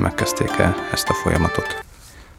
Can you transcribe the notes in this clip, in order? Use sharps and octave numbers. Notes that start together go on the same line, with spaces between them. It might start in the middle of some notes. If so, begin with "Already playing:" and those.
Already playing: D4 E4
F4 C5
G4 G5 D6
D5
A5 C6
A4 D5
A5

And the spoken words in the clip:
megkezdték el ezt a folyamatot.